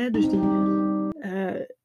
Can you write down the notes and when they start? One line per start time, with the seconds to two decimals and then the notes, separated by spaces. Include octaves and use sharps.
0.14 D#4
0.24 C4
0.33 G4
0.43 G3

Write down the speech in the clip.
Hè? Dus die, uh,